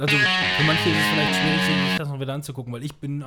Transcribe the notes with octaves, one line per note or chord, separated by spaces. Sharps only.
G#3
F#3
F#2
G#2
G#2
F#2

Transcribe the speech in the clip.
Also für manche ist es vielleicht schwierig, sich das noch wieder anzugucken, weil ich bin